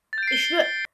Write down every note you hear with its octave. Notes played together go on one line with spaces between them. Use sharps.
G6 A6 C7 D7 G7